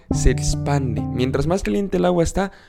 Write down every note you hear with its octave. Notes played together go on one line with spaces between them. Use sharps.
F2 D3 C4
D4
C4